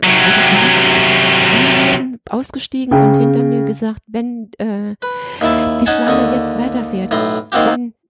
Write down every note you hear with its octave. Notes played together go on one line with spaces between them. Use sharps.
C3 F#3
C#3 G5
B4
D#2 E4 A5
C#4 D#4 F#5 G#5 A5
D#2 D3 D#5 C#6
B1 A2 A#5 C6
D#3 A#3 C4 F#4 G4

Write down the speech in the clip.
halte ich hier an, angehalten, ausgestiegen und hinter mir gesagt, wenn äh, die Schlange jetzt weiterfährt, dann